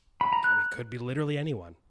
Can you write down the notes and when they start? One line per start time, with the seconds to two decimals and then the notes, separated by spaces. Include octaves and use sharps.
0.21 B5
0.33 A#5
0.44 F#6